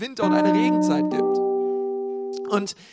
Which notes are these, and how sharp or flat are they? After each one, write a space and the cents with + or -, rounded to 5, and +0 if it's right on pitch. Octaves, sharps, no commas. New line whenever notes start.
F#3 -5 D#4 -45 D#5 -35
B3 +0 G4 +0